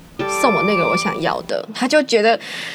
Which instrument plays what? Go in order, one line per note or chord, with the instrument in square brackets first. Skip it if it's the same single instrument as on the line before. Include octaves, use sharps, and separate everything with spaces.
[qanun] G3 A4 [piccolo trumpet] D6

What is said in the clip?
送我那个我想要的，他就觉得